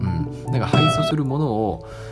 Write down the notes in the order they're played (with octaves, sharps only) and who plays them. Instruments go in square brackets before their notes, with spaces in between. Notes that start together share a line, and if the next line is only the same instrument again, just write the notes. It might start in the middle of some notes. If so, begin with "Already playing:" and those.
Already playing: [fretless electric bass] B2
D4
B2
[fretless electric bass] B2 [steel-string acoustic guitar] E5